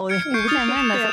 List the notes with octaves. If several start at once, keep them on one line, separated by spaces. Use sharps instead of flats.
F6 G#6 C#7 D7
C#6 G6 C7 D7
D#6 F6 A6 F7
E7 F7
A6 F7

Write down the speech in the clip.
o descubrí es tremendo. que este